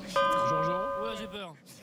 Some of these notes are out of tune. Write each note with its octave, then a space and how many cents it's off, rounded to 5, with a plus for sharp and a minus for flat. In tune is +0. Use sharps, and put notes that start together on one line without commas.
C#5 +0 B5 +45 D#6 -35